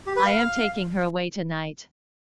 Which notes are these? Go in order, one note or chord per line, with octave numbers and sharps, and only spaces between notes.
G4
B4
F5